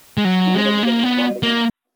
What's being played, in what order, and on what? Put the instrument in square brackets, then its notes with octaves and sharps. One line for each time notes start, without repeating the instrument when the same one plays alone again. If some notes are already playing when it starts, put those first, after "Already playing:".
[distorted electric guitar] G#3
F#3
G#3
A#3
B3
A#3